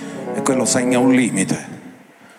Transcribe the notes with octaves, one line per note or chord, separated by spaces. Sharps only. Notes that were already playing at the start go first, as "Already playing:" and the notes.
Already playing: D#3 F#3 A3 C#4
C3
B2
C#3
C3
C3
B2
D3 G3 A#3 C#4